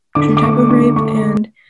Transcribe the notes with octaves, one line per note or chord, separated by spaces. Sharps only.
D3 D6
D6
A3 C#6
D3 C#6
A3 C#6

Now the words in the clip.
true type of rape and